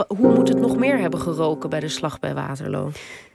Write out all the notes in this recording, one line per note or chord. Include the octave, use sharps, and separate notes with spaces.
C3 F#3 G#3 C4 A#4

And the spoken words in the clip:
Hoe moet het nog meer hebben geroken bij de slag bij Waterloo?